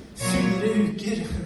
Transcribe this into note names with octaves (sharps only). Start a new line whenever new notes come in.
A#2 F#3 C#5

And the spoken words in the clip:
fire uker.